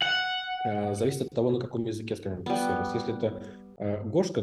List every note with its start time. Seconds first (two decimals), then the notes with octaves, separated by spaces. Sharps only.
0.02 F#5
2.46 G3 B3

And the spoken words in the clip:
Э, зависит от того, на каком языке, скажем, это сервис. Если это Гошка,